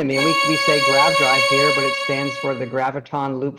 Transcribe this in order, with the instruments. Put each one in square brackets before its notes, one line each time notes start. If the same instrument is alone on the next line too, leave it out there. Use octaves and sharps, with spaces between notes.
[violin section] C#5 C#7